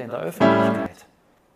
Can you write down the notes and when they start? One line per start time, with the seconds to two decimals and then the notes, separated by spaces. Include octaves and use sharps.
0.40 A2 G3 C#4 E4 G4